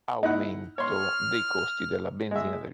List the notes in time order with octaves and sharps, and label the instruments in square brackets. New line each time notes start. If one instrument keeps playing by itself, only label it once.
[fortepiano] D#4 E4 F#5
[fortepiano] C#5 C6 [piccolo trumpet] F6
[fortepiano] G#3 E5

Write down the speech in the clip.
aumento dei costi della benzina e del